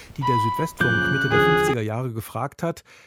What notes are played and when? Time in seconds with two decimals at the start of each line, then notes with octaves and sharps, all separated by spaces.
0.22 B5
0.80 F#2 A#2 C#3 F3 D6 F#6 G6
1.31 D#2 D3 F3 G#4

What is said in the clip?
die der Südwestfunk Mitte der 50er Jahre gefragt hat,